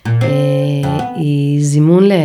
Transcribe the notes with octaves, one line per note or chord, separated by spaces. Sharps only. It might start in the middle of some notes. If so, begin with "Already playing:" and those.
A#2
C4
F2
B3